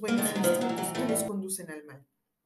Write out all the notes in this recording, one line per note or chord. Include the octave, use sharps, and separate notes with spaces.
A#3
D#3 A3
G#3
F#3
A2 F3
F#3
E3
F#3
A2 A3
G3